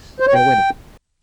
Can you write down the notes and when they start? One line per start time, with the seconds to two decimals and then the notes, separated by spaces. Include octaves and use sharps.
0.20 C5
0.27 C#5
0.34 G5